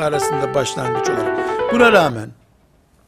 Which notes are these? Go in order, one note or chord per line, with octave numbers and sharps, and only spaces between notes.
G4
A4
G4
A4
G4
F#4
E4
F#4
F#4
A4
B4
C#5
A4
B4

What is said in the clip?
arasında başlangıç olarak. Buna rağmen